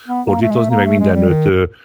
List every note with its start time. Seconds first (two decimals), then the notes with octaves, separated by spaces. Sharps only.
0.08 B3
0.27 A#3
0.42 A3
0.51 G#3
0.56 A3
0.70 A#3
0.85 A3
1.00 G#3
1.14 G3
1.29 D#3